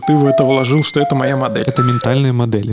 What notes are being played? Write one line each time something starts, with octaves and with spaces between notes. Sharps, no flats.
G5
E5
C#7
C7
F5
C#5
E6
C5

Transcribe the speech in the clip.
ты в это вложил, что это моя модель. Это ментальная модель.